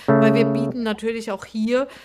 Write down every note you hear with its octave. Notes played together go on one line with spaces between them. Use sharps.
C#3 A3